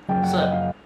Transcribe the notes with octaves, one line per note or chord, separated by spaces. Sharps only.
F#1 F#2 C#3 F3 G5
F#5
D#5
F5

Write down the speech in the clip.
是。